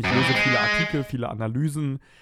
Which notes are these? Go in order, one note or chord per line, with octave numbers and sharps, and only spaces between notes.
F#2
G#2
E3
C4
G#3